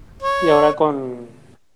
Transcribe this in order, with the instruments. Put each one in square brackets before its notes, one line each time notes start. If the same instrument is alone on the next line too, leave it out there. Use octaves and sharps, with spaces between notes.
[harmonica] C#5